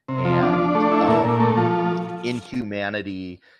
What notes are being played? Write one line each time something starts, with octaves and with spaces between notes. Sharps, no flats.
C3
F3
D4
D4
A3
E4
A#2
A#2
A3
F3